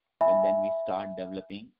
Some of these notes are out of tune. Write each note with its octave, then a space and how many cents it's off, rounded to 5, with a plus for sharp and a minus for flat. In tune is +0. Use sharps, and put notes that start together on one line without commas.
E5 +0 G#5 +0 B5 +0